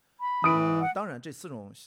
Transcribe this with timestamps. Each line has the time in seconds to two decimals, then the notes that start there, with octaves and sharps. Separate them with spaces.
0.21 B5
0.44 E3 D#6 D7
0.81 F#5